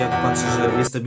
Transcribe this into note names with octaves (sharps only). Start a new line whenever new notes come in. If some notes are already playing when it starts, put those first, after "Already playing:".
Already playing: E2 F#3 F#4
E2
B2
E2 A4
F#3
A4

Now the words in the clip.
ja tu patrzę, że jestem